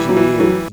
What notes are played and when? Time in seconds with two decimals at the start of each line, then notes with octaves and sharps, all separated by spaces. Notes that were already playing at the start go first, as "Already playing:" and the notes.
Already playing: E3 G3
0.09 F#3
0.17 E3
0.40 E3 F#3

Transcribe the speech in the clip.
dinheiro, que